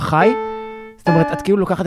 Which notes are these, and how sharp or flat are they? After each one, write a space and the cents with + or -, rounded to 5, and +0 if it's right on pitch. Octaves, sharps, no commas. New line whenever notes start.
A3 +0 A4 +0
D4 +0 G#5 +45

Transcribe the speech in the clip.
חי. זאת אומרת, את כאילו לוקחת